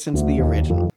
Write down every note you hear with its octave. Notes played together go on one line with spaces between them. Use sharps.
D2
D#2
F2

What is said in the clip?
since the original.